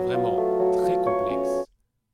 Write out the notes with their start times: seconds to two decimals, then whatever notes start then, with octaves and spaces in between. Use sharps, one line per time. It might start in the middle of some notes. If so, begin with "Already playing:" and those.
Already playing: F#3 B3
0.14 F4
0.38 A3
0.60 F#3
0.83 F4
1.06 F#3 C#5
1.29 C#4